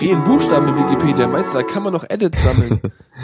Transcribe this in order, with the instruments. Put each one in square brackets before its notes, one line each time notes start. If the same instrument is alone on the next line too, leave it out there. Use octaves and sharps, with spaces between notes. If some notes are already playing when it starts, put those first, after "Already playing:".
Already playing: [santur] F#4 G#4
[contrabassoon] C#3 [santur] E4
[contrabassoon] E2 [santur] F#4 A4
[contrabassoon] E2 [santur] E4 G#4
[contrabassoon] G#2 [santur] G#4 B4
[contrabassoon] F#2 [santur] F#4 A4
[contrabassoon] E2 [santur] F#4 A4
[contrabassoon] F#2
[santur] F#4 A4
E4
A4 C#5